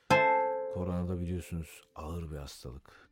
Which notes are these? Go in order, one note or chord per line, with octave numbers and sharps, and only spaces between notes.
A4 C5 G#5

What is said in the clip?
Korona da biliyorsunuz ağır bir hastalık.